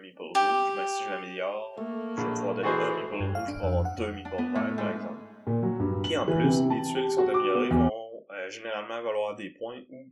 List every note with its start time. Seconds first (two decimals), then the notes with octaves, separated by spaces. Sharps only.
0.35 G4
1.77 A3 A#3
2.17 A#1
2.63 E3 F#4 G#4 C5
3.20 G2
3.35 F5
3.48 D4
3.63 F2
3.85 F#5
4.25 D4
4.38 B3
4.55 A2
4.78 G#2
5.47 A#2
5.63 F#3
5.80 G2
6.04 F#7
6.28 E3
6.44 C3
6.70 A5
6.96 G4
7.18 F#4
7.34 D6
7.55 B3
7.71 E2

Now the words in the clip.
meeple rouge, ben si je l'améliore, je vais pouvoir donner un meeple rouge pour avoir deux meeples verts, par exemple. Puis en plus, les tuiles qui sont améliorées vont euh, généralement valoir des points ou